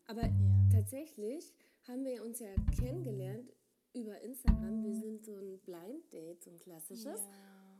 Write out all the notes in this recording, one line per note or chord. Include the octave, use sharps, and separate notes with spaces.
G2
E3
D3
C3
A3